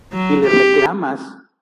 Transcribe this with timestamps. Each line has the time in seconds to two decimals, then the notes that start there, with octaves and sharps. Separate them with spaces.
0.13 F#3
0.47 G4